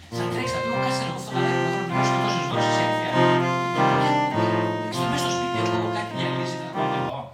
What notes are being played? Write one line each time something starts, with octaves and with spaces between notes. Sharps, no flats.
A#2 F3
C5
C3 G3
C3 F3 G4
C3 G3 F4
A#2 G3 D#4
C3 F3 D#4
F4
C3 D#3 G3
D4
A2 F3 D#4
C3 F3 F4
A2 F3
F4
C3 F3 D#4
C3 D#3 G3 F4